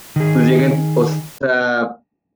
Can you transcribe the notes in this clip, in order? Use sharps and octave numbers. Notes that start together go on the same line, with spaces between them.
D#3 G#4